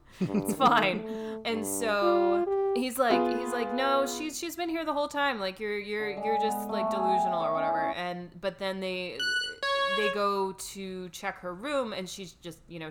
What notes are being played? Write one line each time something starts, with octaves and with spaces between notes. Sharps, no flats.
G2
D#3
A3
G2
F4
G4
B3 F4 G#4
D3
G#3
B3
A3
G#4
G5
E5
C#5
C#4
E4
F#6
C#5